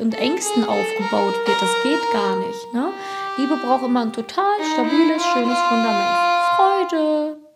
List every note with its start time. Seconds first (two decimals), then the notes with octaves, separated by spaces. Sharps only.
0.12 A4
0.42 G#4
0.71 A4
1.01 A#4
1.46 A#4
1.90 A#4
2.80 G4
4.59 D#4
4.87 E4
5.18 F4
5.47 F4